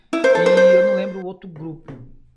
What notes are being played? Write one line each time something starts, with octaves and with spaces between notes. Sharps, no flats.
E4
C5
A4
C5
C5